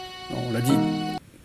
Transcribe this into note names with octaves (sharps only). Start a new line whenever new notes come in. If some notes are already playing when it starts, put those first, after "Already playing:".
Already playing: F#4 F#5
E3 G#3 B3 D#4 G4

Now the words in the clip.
On l'a dit,